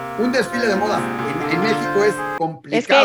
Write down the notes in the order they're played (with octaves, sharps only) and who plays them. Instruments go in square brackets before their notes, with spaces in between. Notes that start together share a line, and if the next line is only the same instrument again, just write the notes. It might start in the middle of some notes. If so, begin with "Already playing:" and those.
Already playing: [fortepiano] C3 [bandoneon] A#3
[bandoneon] F4
[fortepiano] A#2 [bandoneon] C5
[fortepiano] G#2
[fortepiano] A#2 [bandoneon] G#4
[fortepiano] C3
[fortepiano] C3 [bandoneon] A#3
[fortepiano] D3
[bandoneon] F4
[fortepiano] D3
[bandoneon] C5
G#4